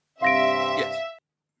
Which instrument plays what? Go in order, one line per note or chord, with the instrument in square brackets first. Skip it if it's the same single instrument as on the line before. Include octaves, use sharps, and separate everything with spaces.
[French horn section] G2 C3 [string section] E5 [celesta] F5 A#6 D7 [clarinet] C6